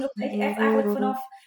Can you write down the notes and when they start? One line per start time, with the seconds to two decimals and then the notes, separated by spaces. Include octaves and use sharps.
0.16 G#3
0.23 A3
0.30 G#3
0.56 A3
0.83 G#3
0.98 G#3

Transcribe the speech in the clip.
nog weet je, echt eigenlijk vanaf